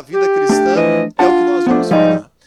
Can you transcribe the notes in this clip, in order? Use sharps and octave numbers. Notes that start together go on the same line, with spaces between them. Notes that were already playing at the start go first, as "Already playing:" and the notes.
G4
A3 D4
E3 F3 D#5
D4 F4 F#5 A5
F3 A3 B3 D4
G#2 F3 G3 G#3 D#4